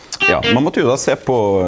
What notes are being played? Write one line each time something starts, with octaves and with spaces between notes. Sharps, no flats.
G4
A#3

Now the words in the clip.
ja, Man måtte jo da se på